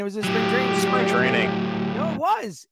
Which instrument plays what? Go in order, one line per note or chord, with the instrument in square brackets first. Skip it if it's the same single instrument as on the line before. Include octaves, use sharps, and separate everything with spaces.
[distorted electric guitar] A2 F#3 [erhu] G4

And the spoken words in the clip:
It was a spring training. We spring were training. no, it was.